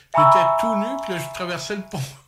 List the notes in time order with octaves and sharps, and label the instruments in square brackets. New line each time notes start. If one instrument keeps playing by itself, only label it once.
[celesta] E5 G#5 A#5 B5 C#6 E6